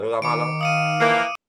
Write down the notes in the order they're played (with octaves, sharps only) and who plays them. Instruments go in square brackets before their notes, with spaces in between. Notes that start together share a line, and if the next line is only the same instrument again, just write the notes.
[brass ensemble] D#3 [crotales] D6 C#7 D7
[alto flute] F5 [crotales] D#6 C#7 D#7
[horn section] E3 F3 A#3